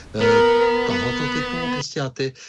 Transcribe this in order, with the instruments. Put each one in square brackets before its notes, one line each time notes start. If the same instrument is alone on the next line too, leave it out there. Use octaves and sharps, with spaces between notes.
[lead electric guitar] B3 [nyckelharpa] A#4
[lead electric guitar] B3